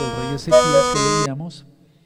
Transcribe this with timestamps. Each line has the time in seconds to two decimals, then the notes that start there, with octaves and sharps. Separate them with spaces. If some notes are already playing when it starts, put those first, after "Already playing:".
Already playing: A#3
0.52 B3 D#5
0.73 C#5
0.95 G#3